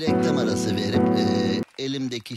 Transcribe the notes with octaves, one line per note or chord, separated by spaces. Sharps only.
A2 F#3 B3
A2 F#3 B3